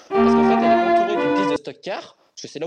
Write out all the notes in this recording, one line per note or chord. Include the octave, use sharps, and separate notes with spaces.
A#3 G4
F4
D4 B4